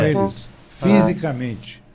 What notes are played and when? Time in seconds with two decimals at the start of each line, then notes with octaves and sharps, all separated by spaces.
0.14 G3
0.84 A2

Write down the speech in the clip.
conviver com eles, fisicamente.